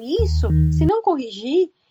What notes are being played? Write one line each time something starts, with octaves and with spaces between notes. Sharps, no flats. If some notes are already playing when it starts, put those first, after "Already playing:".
D#2
D#3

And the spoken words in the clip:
Isso, se não corrigir